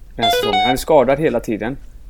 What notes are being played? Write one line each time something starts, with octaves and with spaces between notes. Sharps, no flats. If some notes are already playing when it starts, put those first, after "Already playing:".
F5
B4
G#4
F#5